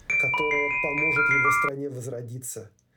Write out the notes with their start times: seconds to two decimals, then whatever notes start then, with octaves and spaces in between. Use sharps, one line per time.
0.10 D7
0.34 B5
0.51 C7
0.71 D#7
0.98 D7
1.16 F6
1.31 C7
1.45 D6